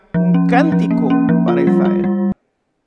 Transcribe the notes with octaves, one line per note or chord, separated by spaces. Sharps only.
F3
C#4
C#4
F3
A#3
C#4
F3
F4
G3
F4
G3